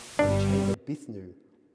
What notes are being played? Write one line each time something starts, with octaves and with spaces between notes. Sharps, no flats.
G1 G2 G3 D4